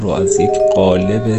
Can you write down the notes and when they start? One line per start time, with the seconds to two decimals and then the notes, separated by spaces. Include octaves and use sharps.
0.16 G4
0.27 G#4
0.38 F#5
0.49 D#5
0.60 D#5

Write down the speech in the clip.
رو از یک قالب